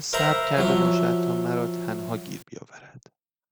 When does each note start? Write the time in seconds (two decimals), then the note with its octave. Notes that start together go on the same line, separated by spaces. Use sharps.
0.13 A#4 C5 E5 F5 A#5 B5
0.57 F3 F#3 E4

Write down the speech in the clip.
صبر کرده باشد تا مرا تنها گیر بیاورد.